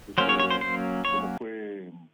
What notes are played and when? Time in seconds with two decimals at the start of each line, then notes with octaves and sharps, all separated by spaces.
0.18 F#3 A#3 C#4 C5
0.29 C#5
0.40 C#5
0.51 C5
0.61 C5
1.05 C#5